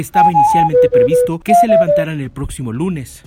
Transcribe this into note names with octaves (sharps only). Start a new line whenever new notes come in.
G#5
G#5
A5
G#5
B4
B4
B4
F5
E5
D5